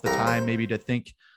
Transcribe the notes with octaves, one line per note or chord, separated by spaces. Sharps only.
C2 A#4
C5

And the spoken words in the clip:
the time maybe to think